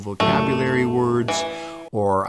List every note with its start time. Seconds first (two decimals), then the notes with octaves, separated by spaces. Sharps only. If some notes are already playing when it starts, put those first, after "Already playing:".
0.20 A1 F#2 A3
1.28 E3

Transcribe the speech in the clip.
vocabulary words, or